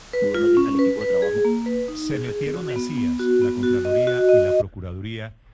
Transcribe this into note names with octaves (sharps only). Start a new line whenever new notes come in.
B4
F4
C#4
B4
B4
G#4
A#3
B4
D#4
G#4
G#4
F#4
B3
B3
F#4
B3
F#4
D#5
F#4
D#5